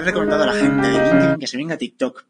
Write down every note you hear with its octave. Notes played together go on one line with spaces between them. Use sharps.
G#3
D#4
G#3
C#3
G4
D#4
C#3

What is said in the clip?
recomendado a la gente de LinkedIn que se venga a TikTok.